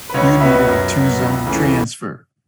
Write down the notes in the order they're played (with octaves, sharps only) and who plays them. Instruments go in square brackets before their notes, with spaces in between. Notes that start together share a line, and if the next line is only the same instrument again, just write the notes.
[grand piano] B4
C#2 C#5
B2 B3 B4 E5
F#2
F#3 B3
C#2
C#3 E3 A3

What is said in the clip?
you needed a two zone transfer.